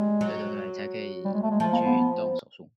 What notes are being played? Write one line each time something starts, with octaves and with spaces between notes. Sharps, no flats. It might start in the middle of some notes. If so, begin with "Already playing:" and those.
Already playing: G3 G#3
F#3
G3
G#3
A3
G#3
F3 A3
A#3
B3